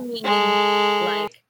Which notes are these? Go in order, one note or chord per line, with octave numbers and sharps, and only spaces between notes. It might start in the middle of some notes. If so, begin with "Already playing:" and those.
G#3 A4